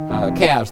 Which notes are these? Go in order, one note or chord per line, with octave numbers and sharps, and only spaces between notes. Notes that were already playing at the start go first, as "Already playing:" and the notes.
Already playing: D#3
F2
C3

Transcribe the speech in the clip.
uh, calves